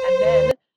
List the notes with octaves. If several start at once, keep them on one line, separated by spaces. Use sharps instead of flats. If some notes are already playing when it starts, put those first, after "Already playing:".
Already playing: C5
D#2 D#3